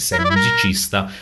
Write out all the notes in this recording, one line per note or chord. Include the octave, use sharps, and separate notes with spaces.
A#4
E4
D5
E4
A#4